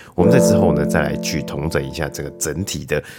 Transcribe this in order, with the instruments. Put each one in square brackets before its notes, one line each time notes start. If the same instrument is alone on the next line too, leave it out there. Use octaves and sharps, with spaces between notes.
[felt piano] F3 A3 A4 B4 D5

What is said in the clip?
我们在之后呢再来去统整一下这个整体的